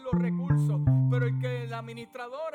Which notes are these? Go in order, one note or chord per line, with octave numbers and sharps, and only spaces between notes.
F3
D3
C3